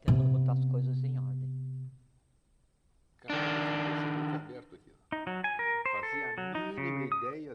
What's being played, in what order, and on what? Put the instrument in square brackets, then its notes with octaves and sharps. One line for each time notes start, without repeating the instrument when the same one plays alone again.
[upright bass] C3 B3
[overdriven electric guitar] D#3 D4
[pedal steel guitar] D#4
F#3
G#5
A#4
C5
A4
F#3
D#4
C#3
D#6